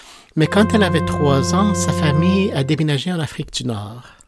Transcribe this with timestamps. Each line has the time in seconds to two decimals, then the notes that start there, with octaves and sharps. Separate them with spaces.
0.44 F#2 F3 C5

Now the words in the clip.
Mais quand elle avait trois ans, sa famille a déménagé en Afrique du Nord.